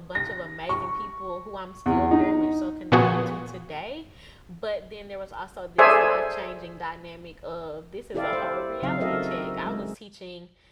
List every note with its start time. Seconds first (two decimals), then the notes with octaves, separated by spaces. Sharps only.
0.15 A#6
0.69 C#6
1.86 E2
2.11 D#4
2.92 A#2 F3 B3 F#4 G#4
5.78 G#4 A4 C5 D5 E5 G#5
8.14 E4 G4 A4 D5 E5 F5
8.33 C5
8.83 C#3 F#3 C4 D#4 F5
9.01 F#4 A4 A#4 D#5 E5
9.66 G#3